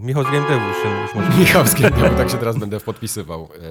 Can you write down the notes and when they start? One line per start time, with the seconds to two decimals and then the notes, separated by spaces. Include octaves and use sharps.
0.25 C4 F4 F#4 A4 G#5 B5 D6
1.17 C#3 F3 G3 A3 E4
1.91 D2 F#3 A3 C4 C#4 C#5 D5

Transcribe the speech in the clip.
Michał z game devu już, już może. Michał z game devu, tak się teraz będę podpisywał.